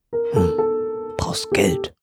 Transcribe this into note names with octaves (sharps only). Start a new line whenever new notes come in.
A#4
A4
A4
G4